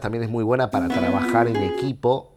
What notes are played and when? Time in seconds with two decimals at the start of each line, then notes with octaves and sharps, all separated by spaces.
0.72 C4
0.90 B3 E4 B4
1.23 F4
1.54 C#4 G#4
1.74 F#4